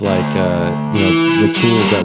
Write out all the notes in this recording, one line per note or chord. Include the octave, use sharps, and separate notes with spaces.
D2
E3
F#3
G3 A#3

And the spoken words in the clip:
like uh, you know the tools that